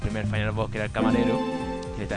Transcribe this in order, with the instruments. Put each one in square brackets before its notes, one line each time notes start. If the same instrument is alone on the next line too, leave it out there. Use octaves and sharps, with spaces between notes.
[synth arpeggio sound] G#2
[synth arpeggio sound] A3 B3 E4 [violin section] C4 A4 A5